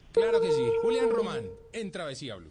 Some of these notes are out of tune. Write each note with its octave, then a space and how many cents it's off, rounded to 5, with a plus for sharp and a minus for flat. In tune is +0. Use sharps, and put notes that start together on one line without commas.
A#4 -25